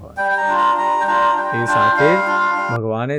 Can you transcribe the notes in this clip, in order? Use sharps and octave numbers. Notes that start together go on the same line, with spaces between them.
G3 G5
G5
A#5
D4 F4
A#5
G3 A#5
G5
D4 F4 A#5
G3 G5
D4 F4 G5
G3 F5
D4 F4
G3